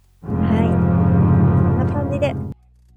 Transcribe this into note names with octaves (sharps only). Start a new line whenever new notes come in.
F1 F2 G#2 C#3 F3